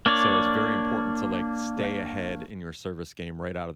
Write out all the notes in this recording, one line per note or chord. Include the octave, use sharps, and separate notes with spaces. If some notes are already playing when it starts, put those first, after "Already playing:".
A#3 D4 C#5 D5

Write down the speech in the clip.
So it's very important to like stay ahead in your service game right out of